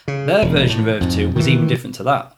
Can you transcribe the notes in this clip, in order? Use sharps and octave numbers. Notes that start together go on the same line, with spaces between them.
C#3
E1
A2
F2 G#2
D#3 E3